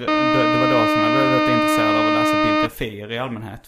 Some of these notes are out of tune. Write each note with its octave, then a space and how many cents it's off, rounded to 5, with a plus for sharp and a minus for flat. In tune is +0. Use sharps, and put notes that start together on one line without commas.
D#4 -25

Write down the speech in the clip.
det var då som jag blev väldigt intresserad av att läsa biografier i allmänhet.